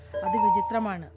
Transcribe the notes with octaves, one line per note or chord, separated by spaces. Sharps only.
D5
A5
A#5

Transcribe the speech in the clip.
അത് വിചിത്രമാണ്.